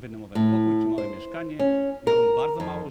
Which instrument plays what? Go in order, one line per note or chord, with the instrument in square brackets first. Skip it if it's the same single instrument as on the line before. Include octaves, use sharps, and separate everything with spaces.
[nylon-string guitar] A2
C5
C#4
A#4
F2